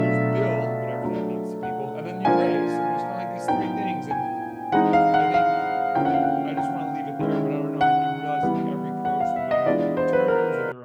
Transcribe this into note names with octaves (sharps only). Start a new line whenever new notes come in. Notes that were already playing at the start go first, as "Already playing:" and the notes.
Already playing: B2 F#3 A3 D4 F4 E5
F#3 A3 D4 F4
F#5
F3 A#3 D4 F4 G#5
A2 F#3 B3 D#4 G5
G#5
E3 G#3 C4 D#4 F#5
F5
F#5
F5
D3 F3 A#3 C#4 E4 G5
F#5
F5
F#5
G5
D#3 G#3 C#4 E4
F#5
E3 G3 B3
F#5
F5
E5
D#5
E3 G#3 B3 D4 F4 D5
C5
B4
A#4